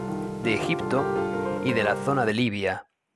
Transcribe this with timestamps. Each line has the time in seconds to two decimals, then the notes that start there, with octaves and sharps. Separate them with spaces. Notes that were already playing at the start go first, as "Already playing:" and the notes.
Already playing: C2 F4 A4
0.08 D#3
0.26 D#3
0.44 D3 F4
0.56 G4
0.62 D3 F4
0.80 C2 F4 A4
0.97 C2 G4 A#4
1.16 G2 F4 A4
1.33 G2 A#4
1.45 C5
1.52 D3 A#4
1.68 D3 C5
1.79 G4 A#4
1.88 C2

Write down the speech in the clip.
de Egipto y de la zona de Libia,